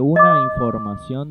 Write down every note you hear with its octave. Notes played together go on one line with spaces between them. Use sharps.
D#5 D6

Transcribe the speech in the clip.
una información